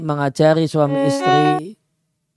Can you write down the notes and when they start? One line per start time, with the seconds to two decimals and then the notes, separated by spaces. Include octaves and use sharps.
0.86 C#4
1.21 F#4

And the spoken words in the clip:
mengajari suami istri